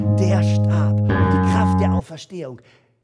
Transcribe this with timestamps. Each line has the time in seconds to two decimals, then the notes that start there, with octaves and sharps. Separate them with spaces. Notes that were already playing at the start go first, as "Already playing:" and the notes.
Already playing: G#2
1.09 F#2